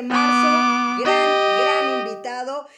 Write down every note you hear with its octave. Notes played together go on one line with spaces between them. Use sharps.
B3 D6
G4 D#5